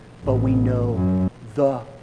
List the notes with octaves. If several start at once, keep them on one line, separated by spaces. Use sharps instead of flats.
A1
F#2